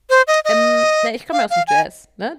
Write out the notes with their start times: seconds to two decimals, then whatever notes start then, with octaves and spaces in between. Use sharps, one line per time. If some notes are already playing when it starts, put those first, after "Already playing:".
0.10 C5
0.27 D#5
0.45 D#5
1.32 F5
1.50 F5
1.68 G#5